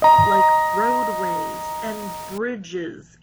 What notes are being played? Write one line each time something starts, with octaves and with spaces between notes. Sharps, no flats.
D#5 A#5